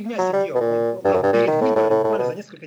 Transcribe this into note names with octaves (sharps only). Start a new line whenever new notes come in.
F#3
G3
B2
A#2
G2
F#2
G2
A#2
D#3
A2
A2
A2
A2
B2